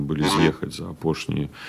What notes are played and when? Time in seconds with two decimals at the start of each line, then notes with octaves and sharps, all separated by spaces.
0.22 F#2
0.30 G2
0.38 F#2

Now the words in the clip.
былі з'ехаць за апошнія